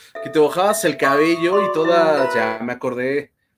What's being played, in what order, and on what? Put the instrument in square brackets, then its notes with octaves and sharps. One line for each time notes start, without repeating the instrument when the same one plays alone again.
[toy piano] A4 E5
E5
E5 C#6 D#6
[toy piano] F#4 B5 C6 [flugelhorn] D5
[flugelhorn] F#3 [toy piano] E4
[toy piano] A#4 E5 A#5 [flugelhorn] B4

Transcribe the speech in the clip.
Que te mojabas el cabello y todas, ya me acordé.